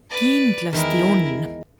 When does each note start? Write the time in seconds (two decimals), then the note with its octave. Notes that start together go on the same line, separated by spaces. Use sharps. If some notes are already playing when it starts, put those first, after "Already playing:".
0.10 B4 D5
0.73 E2 D#3 G#3 E4 A#4